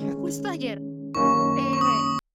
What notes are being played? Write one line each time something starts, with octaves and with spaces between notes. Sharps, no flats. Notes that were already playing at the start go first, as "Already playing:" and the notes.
Already playing: D#3 G#3 C#4
F#2 D#3 A#3 C#4 C#6
C#6
D#6